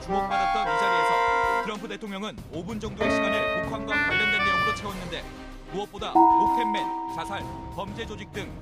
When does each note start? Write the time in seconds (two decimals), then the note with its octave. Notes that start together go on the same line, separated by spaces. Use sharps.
0.09 G3 G4
0.30 F5 G5 G#5 C#6
0.65 A#4 C5 F5 B5
3.01 A3 C#4 D#5
3.91 D4
4.10 F#4
4.39 D5
6.15 E4 F#5 A#5 B5